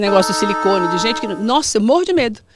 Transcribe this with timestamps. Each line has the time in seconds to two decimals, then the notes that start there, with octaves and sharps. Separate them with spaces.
0.06 D#4 A4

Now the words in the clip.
negócio do silicone, de gente que. Nossa, eu morro de medo.